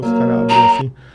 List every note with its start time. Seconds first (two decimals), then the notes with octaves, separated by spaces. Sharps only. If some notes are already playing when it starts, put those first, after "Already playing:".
0.02 F#3 A#3
0.49 A#5